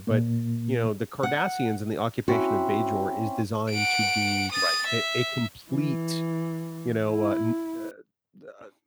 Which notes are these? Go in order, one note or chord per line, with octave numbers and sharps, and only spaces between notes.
A#2 A#3
F#5
C4 C#4 E4 F#4
F#5 D7
D#6 A6
E5
E3
E4